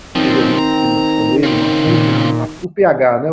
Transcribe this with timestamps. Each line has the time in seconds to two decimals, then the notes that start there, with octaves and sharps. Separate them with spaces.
0.15 F#2 D#3 F3 C4
0.59 A#5
1.43 C#3 C4
1.87 A#2